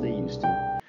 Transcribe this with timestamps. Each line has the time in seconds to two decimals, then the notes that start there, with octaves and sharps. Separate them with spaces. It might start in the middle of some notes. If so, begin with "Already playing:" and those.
Already playing: C2 B2 G#3 B3 D4
0.44 G5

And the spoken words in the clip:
they used to.